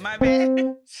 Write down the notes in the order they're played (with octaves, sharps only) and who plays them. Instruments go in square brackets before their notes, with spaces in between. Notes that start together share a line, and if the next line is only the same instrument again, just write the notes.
[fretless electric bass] C4